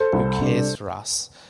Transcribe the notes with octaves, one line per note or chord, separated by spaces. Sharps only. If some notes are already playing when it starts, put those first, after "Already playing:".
Already playing: A4 C5
C2
C3 G3 D4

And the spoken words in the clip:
who cares for us,